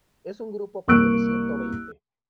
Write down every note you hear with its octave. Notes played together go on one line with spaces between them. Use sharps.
C2 A#3 C#6 E6 F#6 D7